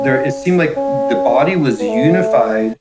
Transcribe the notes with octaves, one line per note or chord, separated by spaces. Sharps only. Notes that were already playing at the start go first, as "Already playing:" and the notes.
Already playing: C#4
C#4
B3
A3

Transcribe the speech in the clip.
there. It seemed like the body was unified